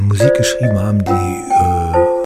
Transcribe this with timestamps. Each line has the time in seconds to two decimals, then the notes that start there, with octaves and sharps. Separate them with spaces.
0.20 F4 A4 C5 D5
0.63 D#5
1.07 C#4 F4 A#4 F#5
1.50 G5
1.94 F4 A4 C5 A5